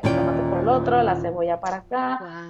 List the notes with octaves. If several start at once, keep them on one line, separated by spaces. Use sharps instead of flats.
D#2 A#2 E3 C#4 F4 G5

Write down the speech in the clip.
jitomate por el otro, la cebolla para acá.